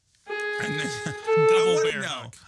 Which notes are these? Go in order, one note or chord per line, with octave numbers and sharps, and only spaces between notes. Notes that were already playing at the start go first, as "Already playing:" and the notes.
G#4
A4